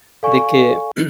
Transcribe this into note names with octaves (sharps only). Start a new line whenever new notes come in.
A4 D5 F5 G#5 C#6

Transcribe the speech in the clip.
de que